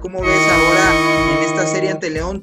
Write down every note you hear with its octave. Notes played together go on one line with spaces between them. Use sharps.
D#3 E4 D#5 C#6 C#7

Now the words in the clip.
¿Cómo ves ahora en esta serie ante León?